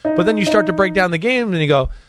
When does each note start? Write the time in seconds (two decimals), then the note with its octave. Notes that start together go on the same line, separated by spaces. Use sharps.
0.05 D#4
0.47 D#4